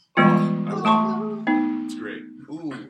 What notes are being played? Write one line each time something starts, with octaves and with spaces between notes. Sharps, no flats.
E3 G3 G#3 B3 F4
A3 A5 C6 C#6
B3 D#4